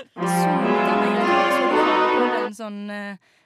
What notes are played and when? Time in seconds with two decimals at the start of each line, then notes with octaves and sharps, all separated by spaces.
0.18 F3 G3
0.60 F#3 G#3 B3 F4 E5
1.23 C4 F4 C#5 D5 C6
1.69 D#4 F#4 A4 B4
2.16 B3